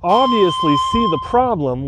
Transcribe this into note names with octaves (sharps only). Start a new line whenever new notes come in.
C6